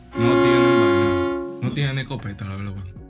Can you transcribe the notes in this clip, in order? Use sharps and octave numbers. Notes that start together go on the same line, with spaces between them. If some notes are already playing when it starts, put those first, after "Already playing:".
C#4 F4